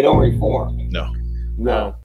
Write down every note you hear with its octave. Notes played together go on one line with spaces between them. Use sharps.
A#1 E3